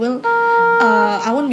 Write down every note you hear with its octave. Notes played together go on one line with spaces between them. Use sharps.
A#4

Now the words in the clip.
will uh, I won't